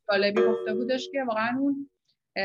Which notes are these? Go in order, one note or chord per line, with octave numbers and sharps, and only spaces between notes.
F#4 A#4 D5 E5 D6